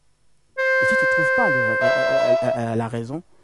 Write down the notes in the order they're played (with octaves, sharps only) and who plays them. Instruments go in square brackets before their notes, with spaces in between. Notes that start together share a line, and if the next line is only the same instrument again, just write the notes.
[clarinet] C5
[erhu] E5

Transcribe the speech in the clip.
Et si tu ne trouves pas la raison,